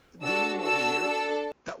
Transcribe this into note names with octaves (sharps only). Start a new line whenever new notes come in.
D4 F#4 A4 E6
D4 F#4 A4 E6
D4 A4